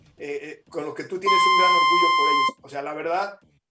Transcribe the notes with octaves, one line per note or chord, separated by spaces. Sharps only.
C6